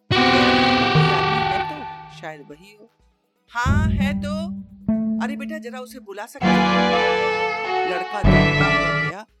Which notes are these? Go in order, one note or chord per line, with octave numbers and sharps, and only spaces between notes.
B3 C4 F#4 G4
D#3 A5
D#1 A1 F#2 G#3
G3
A3
D#2 F#3 F4 B4 D5 F#5 G#5
A4 F5
F#4 G#5
G1 D3 E3 F#3 E5 B6
D#3 D5 F6